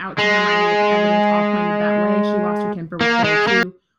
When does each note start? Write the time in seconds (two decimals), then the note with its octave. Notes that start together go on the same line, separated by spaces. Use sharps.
0.19 G#3
3.01 A#3
3.24 G#3
3.48 A#3